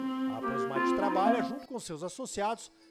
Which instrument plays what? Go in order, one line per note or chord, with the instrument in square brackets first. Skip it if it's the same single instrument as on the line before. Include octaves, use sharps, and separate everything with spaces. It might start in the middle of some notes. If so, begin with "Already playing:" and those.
Already playing: [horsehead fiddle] C4
[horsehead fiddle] A#3 [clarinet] G4
[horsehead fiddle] C4 [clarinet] F4
[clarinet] D#4
[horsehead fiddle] C4 [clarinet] F4
[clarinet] A#3